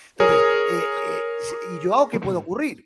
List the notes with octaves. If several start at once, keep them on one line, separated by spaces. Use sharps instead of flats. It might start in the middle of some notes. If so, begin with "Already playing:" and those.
G#4 A#4 C#5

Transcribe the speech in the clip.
Entonces, eh, eh, ¿y yo hago qué puede ocurrir?